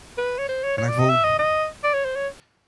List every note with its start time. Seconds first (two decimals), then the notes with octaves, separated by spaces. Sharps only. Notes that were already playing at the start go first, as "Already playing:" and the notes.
0.18 B4
0.38 C#5
0.49 C5
0.64 C#5
0.78 C#5
0.88 D5
0.99 D#5
1.09 E5
1.24 D#5
1.39 D#5
1.84 D5
1.94 C#5
2.05 C5
2.16 C#5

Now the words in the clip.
En ek wil